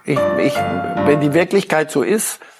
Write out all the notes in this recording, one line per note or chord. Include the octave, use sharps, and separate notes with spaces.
G2 F3 D5
G1 F5
G2 F3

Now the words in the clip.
Ich, ich, wenn die Wirklichkeit so ist,